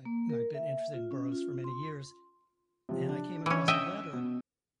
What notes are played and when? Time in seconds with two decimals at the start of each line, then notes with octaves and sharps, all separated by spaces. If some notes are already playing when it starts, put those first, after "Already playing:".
0.05 A#3
0.30 A#4
0.54 E5
0.94 F4
1.11 C#4
1.32 F4
1.64 C6
2.89 C3 F3
3.09 D4
3.46 E3 C#4
3.68 D#5 E5 G5
4.13 B2